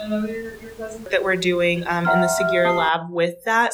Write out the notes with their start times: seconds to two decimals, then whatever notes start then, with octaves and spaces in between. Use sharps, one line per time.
2.05 E5 F#5 G5 A#5 C6 F6
2.38 E5 F6
2.65 G4 A5 D#6 C7 G7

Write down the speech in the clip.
Your, your that we're doing um, in the Segura lab with that.